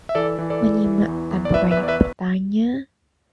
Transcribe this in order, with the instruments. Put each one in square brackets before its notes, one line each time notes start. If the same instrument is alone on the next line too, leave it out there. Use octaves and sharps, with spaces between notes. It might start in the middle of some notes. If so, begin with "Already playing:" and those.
[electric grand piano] E5
E3 A4 D5
E3
A4 D5
E3
E3
E2
E2
D5
E3 B4 E5
B4 E5
E2
D5
B4 E5